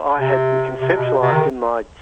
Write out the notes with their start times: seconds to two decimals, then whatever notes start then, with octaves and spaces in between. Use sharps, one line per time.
0.19 C3
0.81 C3
0.96 B2
1.21 C3
1.32 D#3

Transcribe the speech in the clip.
I had conceptualised in my